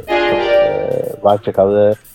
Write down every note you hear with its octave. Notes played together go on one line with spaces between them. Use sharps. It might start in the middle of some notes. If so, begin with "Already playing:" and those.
D4 F4 G#4 D#5
G4 A#4 D5